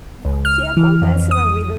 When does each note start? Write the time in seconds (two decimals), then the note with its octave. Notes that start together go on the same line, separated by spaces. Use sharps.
0.25 C#2
0.45 F6
0.77 E3
1.02 F2
1.31 D#6